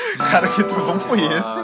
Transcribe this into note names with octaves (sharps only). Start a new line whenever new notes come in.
C2 E6
B3
D6
G3
B5
C3
B2
B2